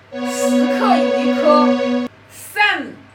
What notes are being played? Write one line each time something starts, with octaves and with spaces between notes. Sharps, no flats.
B3 C#5